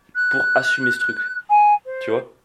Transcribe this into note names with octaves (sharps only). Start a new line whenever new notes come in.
F#6
G#5
C5